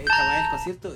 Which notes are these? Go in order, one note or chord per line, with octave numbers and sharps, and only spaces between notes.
A5 A#5 G6